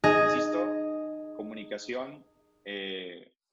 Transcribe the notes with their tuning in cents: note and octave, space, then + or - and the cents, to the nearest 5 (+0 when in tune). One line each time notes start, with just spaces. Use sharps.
D#4 -30 G#4 +0 D#5 +0